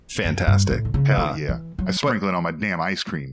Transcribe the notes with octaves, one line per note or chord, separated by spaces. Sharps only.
F#2
G2
A2
D3
C#3
D3
E3
F#3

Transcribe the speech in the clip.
Fantastic. Hell Uh, yeah! I sprinkle it on my damn ice cream.